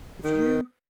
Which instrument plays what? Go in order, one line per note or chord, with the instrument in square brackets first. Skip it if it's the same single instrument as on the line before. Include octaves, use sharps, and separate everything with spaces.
[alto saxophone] D#3